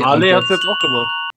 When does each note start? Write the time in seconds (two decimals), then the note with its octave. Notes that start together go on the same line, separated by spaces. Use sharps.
0.22 C#6 F7
0.37 F#6 F7
0.52 F#6
0.61 C#6 F#7
0.80 C#6 F7
0.95 A#5
1.09 F#6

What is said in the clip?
Marley und hat es jetzt auch gemacht.